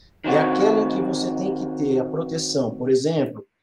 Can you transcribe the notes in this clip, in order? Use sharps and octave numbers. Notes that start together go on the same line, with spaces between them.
D#3 F#3 C4 F#4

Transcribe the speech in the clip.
é aquela em que você tem que ter a proteção. Por exemplo,